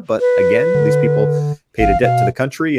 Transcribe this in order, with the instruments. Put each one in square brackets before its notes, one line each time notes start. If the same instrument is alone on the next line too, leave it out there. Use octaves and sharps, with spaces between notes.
[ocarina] B4
[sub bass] D3
[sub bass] G#1 [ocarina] F5
[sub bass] B2 [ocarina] F5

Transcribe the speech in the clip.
But again, these people paid a debt to the country.